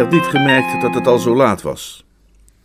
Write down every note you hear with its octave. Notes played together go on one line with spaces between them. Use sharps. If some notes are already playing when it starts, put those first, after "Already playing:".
Already playing: F3 C4
C5
G5
A#5
F3 C4 G#5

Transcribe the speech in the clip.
had niet gemerkt dat het al zo laat was.